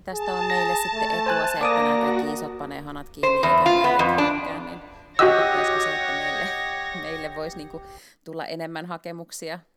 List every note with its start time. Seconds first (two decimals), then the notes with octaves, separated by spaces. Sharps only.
0.13 G#4 A5
0.50 A#6
0.94 A3
1.26 C5 G#5 F#6
1.61 A#3 D5 D6 D#6 A#6
1.95 F#4
3.23 C5
3.43 E2
3.66 F4
3.84 B3
3.99 F2
4.18 D4
5.19 F#4 G4 C#5 D#5 F#5 E6 A#6